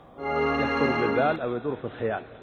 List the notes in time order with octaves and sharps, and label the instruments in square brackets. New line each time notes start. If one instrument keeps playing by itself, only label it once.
[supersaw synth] D#2 A#3 C#4 G#4 F6 C7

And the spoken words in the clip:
يخطر بالبال أو يدور في الخيال.